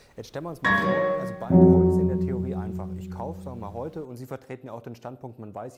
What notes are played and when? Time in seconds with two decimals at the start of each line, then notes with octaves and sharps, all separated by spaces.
0.64 G2 A3 C#6 G#6 A#6
0.78 D#3 F#3
1.50 F2 F#3